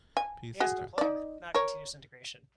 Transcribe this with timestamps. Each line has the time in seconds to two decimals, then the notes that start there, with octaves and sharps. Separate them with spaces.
0.17 G#5
0.60 F#4 G#4
0.98 D#4 D5
1.55 A#4 C#5